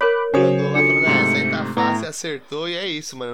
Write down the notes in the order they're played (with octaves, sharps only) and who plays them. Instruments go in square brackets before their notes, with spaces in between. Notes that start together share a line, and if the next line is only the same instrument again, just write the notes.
[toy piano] A#4 C#5 [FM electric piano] B5 D6 F#6
[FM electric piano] C#3 F#3 [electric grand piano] C5 C#5 [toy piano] G#5 D#6
[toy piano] D4 F4 A4 [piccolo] C#7
[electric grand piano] G#2 C3 A3
[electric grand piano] A2 [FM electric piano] B3 [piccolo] A#5